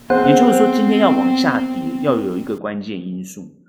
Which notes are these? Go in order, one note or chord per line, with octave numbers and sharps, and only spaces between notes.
B3 C4 G#4 C5 F#5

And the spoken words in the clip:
也就是说今天要往下跌，要有一个关键因素。